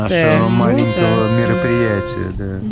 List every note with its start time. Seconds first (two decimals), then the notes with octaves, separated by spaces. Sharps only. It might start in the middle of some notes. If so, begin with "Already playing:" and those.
0.32 F#3
0.79 F4 C5